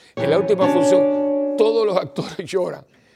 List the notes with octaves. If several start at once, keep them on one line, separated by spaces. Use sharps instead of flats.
F#2 D#3 E3 G4 C#5
C#4 D4 F#4 A#4 C#5 D5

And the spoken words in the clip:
En la última función, todos los actores lloran.